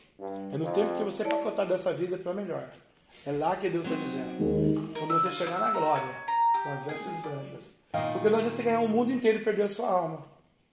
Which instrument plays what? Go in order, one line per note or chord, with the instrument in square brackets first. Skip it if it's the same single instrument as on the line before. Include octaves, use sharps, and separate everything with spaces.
[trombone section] G2
F2
[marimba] E4 C#5 D5 A5
[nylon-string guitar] F#3 C4 D#4
[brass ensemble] D#2 [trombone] G#3
[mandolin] A#4
E6
F4
E6
A#5
C#4
A#5
G4
G#4
D5
[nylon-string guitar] A#2 D#3 [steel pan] D#5 F5 G5